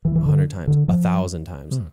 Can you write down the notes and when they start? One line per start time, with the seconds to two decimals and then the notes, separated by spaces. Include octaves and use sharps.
0.05 E3
0.15 E3
0.26 D3
0.67 D3
0.88 F3